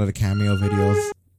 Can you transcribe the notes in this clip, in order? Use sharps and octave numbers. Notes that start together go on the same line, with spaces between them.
F6
G#4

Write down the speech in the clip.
of the cameo videos